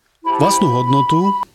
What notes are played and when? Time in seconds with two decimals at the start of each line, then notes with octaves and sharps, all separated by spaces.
0.24 E4 G4 C5 B5
0.31 A5
0.39 B5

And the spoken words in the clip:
vlastnú hodnotu